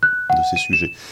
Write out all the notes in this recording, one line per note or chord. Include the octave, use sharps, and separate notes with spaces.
F#6
F#5
D#7
E7